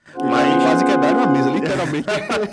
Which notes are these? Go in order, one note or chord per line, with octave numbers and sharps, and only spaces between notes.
B3 C#4 F4 G#4 C5 F#5